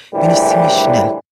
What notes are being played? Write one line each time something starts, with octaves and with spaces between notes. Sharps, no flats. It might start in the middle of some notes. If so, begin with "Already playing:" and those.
A#1 A2 D3 E3 G3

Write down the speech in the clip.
bin ich ziemlich schnell.